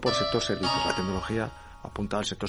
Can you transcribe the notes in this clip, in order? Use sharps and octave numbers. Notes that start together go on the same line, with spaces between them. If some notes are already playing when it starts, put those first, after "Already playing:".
D5 E5
C#4 D#5 A#5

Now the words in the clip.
por sector servicios. La tecnología apunta al sector